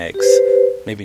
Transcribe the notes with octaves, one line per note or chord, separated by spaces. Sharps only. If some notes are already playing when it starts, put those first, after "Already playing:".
G4 B4 C5